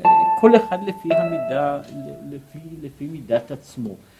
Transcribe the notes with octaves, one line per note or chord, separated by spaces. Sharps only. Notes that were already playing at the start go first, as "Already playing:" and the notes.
A5
E5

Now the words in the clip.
כל אחד לפי המידה, לפי, לפי מידת עצמו.